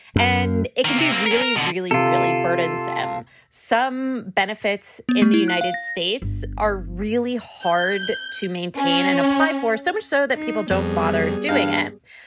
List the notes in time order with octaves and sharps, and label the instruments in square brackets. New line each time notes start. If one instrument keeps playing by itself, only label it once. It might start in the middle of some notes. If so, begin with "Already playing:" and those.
[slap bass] F#2
[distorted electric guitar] D#3 A#3
C3
A#3 C4
C#4 A#4
A#4
B2 D3
[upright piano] C3 [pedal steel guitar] F4 A4
[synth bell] B3
A3
E4
F#6
F5
A#6
[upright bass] G1
[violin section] G6
C#4
[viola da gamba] D#4
[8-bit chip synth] F2 [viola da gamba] G3 B3 G#4
[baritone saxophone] G2 [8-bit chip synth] F5